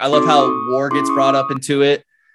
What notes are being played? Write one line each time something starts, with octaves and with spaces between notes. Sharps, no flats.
C4 D#4 F#4 A4 C6 D6
C#6 D#6
C#4 E4 G#4 C6 D6
C#6 D#6
C#6 D#6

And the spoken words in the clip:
I love how war gets brought up into it.